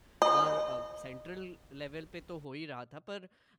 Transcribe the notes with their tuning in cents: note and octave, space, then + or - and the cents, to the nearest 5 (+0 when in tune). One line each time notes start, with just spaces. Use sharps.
D#5 -30